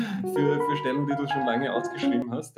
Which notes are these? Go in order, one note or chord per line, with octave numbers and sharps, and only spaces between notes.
F#4
A#4
B5
F5
G#5
F4
C#4